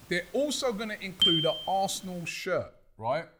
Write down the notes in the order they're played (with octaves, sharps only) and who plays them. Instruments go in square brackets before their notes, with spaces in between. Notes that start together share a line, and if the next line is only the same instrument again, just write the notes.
[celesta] G7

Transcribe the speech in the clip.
They're also going to include an Arsenal shirt, right?